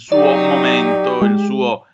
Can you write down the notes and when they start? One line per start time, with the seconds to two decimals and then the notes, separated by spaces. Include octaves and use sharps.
0.12 F#3 D#4 G4 D5
1.22 G#3